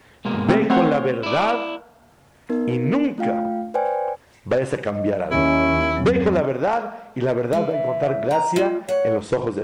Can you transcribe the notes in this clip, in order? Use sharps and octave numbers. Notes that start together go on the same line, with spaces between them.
B2 G#3 A#3
A3 C4 G4
A3 C4 C5 C#5 F#5
E4 D5
B3 D#4 A#4
A3 F4 F5 G5
B4 C5 D5 G5 G#5
F#3 D#5
D#2 C#4 E4
F#2 F#3 C4
E3 G#3
E5
A#5
G#3 F4
C#5 F#5